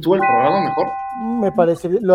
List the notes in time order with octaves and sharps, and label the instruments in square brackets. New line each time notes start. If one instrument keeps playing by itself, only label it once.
[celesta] G5 C6 F#6 B6 D#7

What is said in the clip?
tú el programa mejor? Me parece, lo